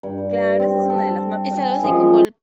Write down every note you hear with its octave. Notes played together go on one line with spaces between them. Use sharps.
G2
C4
A4
G#5
F#2 F3 G#3